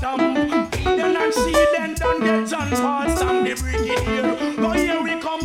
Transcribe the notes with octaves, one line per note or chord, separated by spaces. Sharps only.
E4
D4
E4
F#4
F#4
A4
B4
D5
B4
A3
B3
E4
F#4
F#4
A4
B4
A3
E4
D4
A3
D4
E4
E4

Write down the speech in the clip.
dump. Eden and see then don't get John Paul stamp the brigadier. Go here we come